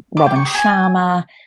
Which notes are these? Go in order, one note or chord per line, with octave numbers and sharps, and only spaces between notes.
D6
G5
C#6
D#6
G#5